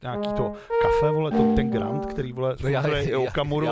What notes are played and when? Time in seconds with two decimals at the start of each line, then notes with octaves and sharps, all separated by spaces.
0.13 G#3
0.70 A#4
1.31 G2 A3 A#4 F#5
1.69 G3